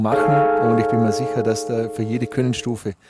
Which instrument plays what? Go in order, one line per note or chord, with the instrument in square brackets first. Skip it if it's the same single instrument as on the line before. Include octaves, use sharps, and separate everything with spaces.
[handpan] D#4 G#4 A4 C#5 F5